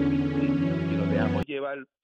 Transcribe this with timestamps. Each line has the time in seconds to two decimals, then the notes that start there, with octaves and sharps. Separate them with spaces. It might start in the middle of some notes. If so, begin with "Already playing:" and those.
Already playing: E2 D3 C#4
0.51 F#2 E3
1.03 B3